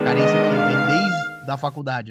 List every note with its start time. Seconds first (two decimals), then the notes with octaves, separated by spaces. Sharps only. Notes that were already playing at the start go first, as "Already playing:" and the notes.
Already playing: D#3 G#3 B3 D4
0.17 D#5
0.55 F5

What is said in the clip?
carência que vem desde a faculdade.